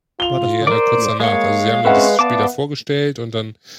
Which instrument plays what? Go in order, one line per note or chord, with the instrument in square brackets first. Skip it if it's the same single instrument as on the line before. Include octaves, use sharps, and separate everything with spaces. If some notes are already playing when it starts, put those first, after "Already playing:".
[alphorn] F4 [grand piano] F7 G7
[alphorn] A#4 [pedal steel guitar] C5 D5
[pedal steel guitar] G#3 C#5 [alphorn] A#3 [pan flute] F5
[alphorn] G#3 [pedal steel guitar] C4 C#4 [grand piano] B4 E5 F#5
[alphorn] B3 [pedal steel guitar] D5 A5 D6